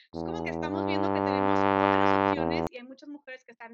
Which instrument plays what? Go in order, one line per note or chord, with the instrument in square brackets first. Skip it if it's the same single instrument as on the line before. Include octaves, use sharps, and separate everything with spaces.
[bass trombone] E2
G2
E2